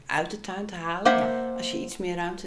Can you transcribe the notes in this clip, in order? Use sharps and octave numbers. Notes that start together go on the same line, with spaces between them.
A#3 C5 E5 F#5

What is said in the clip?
uit de tuin te halen. Ja. Als je iets meer ruimte